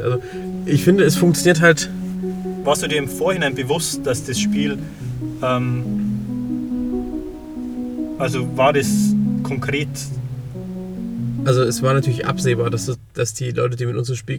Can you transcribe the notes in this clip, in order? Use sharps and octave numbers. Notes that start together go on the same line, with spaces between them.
F#4
F#3
F#3
C#4
F#3
C#4
C#4
C#4
F#3
F#3
F#4
F#4
F#3
C#4
C#4
D#3
F#4
D#3
C#4
D#3
G#3
C#4
D#3
B2
D#4
B3
B2
G#3
B2
B3
D#4
B3
F#4
D#4
D#4
B3
B3
D#4
E3
B3
C#3
G#3
C#3
B3
C#3
C#3
C#3
B2
B2
F#3
F#3
A#3
B2
C#4
A#3
C#4
E4
F#3
E4
C#4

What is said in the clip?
Also ich finde, es funktioniert halt. Warst du dir im Vorhinein bewusst, dass das Spiel, ähm, also war das konkret, Also es war natürlich absehbar, dass, es, dass die Leute, die mit uns das Spiel